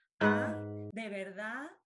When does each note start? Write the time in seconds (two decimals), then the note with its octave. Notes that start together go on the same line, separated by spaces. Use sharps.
0.21 G#2 B4 F#5